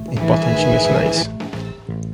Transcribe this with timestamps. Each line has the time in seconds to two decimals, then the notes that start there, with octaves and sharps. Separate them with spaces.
0.20 E3 G#4 B4 E5 G#5
0.55 D#3
0.91 E3